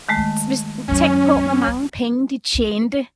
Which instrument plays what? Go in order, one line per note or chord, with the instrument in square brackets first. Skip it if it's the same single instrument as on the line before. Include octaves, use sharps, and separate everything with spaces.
[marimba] D#3 G#3 A3
[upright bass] F#2 [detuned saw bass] C#4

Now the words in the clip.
Hvis, tænk på, hvor mange penge de tjente,